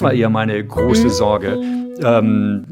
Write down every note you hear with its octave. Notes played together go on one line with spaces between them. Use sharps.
A2 C#3
E2 B4 B5
B3